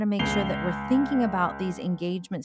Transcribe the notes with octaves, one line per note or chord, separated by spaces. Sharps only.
C#2 C7 F7 G7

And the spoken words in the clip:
to make sure that we're thinking about these engagement